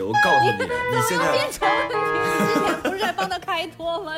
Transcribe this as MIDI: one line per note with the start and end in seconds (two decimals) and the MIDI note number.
0.14 0.51 80
0.68 1.08 71
1.18 1.45 60
1.18 1.45 62
1.61 1.84 51
1.61 1.84 64
1.61 1.84 74
1.61 1.84 80
1.61 1.84 84
1.92 2.79 51
1.92 2.79 68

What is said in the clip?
我告诉你，怎你现在么又变成问题？你之前不是在帮他开脱吗？